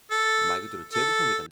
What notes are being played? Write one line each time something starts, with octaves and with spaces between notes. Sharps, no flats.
A4
A4